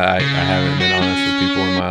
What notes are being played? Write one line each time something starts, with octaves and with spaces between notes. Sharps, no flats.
C#3
F#4
C#4